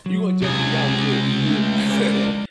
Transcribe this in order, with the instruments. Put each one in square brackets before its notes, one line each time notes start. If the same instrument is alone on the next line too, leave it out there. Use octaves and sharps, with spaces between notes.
[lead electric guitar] F#3
[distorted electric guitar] C#2 G#4 [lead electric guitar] C3
[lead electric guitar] A3
A#4 D5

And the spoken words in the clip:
for You gonna judge me? I don't care. Yeah, okay.